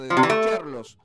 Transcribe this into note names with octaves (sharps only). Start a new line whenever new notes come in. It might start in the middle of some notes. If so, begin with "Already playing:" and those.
F3
C3
E3
A3